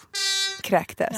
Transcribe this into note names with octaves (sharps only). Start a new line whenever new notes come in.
G4